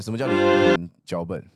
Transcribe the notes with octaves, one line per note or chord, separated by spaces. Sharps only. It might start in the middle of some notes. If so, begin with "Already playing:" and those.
G3 D4 F4 C5